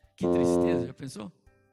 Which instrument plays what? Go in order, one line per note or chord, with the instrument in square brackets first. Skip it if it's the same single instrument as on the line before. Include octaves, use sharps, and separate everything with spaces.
[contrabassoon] F2